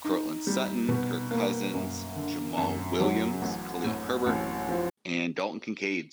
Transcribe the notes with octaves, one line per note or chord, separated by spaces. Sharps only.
D#4
G3
B2
A#3
F#2
D3
F#2
F#3
A1
A2
A1
F3